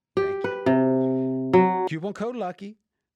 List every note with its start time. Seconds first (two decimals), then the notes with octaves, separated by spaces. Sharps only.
0.17 G4
0.44 B4
0.66 C3
1.53 F#3